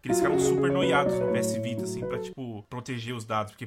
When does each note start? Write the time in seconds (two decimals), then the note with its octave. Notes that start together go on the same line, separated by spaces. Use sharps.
0.09 F#3 F4
0.22 F4
0.28 G#4
0.33 C#3 F#4
0.41 G#4
0.45 F#4
0.57 C#3 G#4
0.70 C#5
0.81 F#3 B4
0.93 C#5
1.05 F#3 D5
1.13 C#5
1.21 B4
1.28 A2 C#5
1.54 A2
1.78 F#3
2.02 F#3 B4
2.13 A4